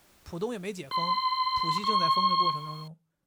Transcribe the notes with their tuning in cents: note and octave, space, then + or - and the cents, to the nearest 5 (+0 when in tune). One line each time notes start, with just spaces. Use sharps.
C6 -25
C6 +40